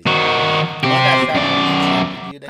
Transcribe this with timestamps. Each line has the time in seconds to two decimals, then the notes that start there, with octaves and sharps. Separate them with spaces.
0.07 D#3 F#4
0.83 C4 G4
1.35 F#2 D5